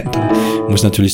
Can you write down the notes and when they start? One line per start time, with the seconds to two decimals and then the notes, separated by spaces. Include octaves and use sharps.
0.06 B2
0.14 E3
0.22 D#3
0.29 A2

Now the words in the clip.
dann muss natürlich